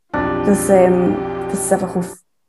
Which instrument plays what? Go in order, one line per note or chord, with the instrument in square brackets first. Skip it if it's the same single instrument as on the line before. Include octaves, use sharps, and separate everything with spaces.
[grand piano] B1 F2 F3 [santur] D4 [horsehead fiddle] F4 G4